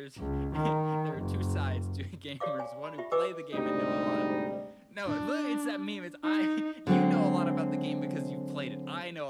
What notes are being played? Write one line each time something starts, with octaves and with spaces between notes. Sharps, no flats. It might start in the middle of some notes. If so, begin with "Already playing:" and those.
C#2
D#3
F#1
G4 C#5 D5 F5 D6
C#5 G#5
B5
F4 G4 E5
G4 B4 D#5 G#5 D6 E6
D2 G#2 C3 G3 D#4
D4
D#4
D3 F#3 G#3 C4